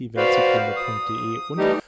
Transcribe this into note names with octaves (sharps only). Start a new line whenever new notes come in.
F#4 B4 C5 D5 F5
D#6
E3 G3 A3 D#4 G4